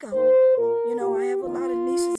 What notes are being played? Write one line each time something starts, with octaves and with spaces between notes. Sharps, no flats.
D#2 D#3 A#3 C5
A#2 A#3 A#4
A#2 A#3 G4
F2 D#3 A#3 F4